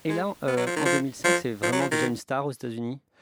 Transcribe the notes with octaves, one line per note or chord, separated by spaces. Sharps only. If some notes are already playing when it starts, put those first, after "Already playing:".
G#3
B3
F#3
F3
D#3
F3
F3
F3
F#3
F3
D#3